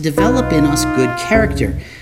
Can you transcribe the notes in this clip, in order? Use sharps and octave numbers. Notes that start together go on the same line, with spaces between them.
B1 D#4 F4 B4
C2 F2 C#3 D4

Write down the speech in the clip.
develop in us good character.